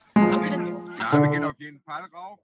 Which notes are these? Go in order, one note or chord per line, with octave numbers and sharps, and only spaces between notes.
G#3
F3
D3